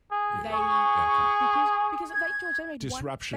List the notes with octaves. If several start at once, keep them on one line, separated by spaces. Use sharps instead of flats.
G#4
G#4 C#6
G#6